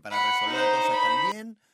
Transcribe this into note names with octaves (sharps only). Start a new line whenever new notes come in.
F#5 B5
D#4 C5
B5